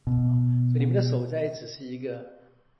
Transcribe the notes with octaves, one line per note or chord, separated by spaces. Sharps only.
B2